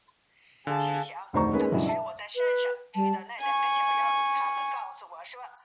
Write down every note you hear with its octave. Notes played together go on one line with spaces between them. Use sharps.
D3 G#4 F5 A5
F1 D2 D#3 C5 A#5 C#6
G#3 A#3 C#4 D#4 A#4 B4
G2 C#3 E3 F#3 G#3
E5 A5
B4
G3 A5
G#5 C#6